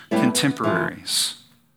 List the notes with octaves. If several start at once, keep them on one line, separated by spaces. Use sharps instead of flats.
G3 A3 B3 E4 D5
B3
E3 F3 F4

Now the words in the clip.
contemporaries.